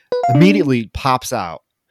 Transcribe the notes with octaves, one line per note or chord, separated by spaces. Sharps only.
B4
F5
D4